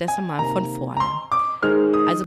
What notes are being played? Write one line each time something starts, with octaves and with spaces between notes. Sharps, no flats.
G#5
C3 D#3 A#3 A#5
A#5
C6
D6
D#3 G#3 D#4 G#4 C5 F6
D#6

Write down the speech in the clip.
Deshalb mal von vorne. Also